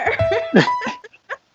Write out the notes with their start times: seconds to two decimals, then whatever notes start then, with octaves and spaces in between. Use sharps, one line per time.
0.19 E5
0.67 B5